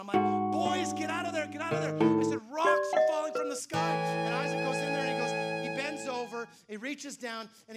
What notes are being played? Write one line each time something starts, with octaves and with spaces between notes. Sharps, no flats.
G#2 F#4
D4
D#3
A2 D#3 A4
G4 D5 C6
D#5 F#5
B4
A2 E3 G#5